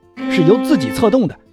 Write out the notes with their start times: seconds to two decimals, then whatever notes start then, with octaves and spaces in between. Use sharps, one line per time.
0.17 C4
0.76 A4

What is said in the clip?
是由自己策动的，